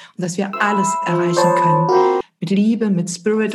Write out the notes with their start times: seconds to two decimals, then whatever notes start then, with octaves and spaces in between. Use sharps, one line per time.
0.53 C5 E5 B5 E6
1.07 F3
1.37 B3 C5 C#5 A5
1.89 A#3 C4 F#4 C5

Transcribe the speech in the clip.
und dass wir alles erreichen können. Mit Liebe, mit Spirit.